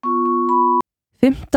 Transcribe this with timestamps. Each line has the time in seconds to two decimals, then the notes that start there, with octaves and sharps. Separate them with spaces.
0.03 B3 F4 C#6
0.25 C#6
0.49 B5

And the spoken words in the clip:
5.